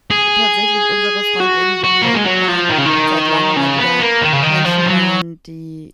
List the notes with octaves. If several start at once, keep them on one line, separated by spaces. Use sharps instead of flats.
G#4
F#4
F#4
A#3
G#3
F#3
F3
D#3
C#3
D#3
C#3
B3
A#3
D#3
C#3
D#3
F3
F#3